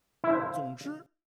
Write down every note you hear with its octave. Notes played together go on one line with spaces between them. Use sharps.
E4
C5
F5